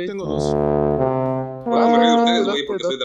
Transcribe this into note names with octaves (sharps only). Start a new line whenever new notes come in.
D2
C3
A#3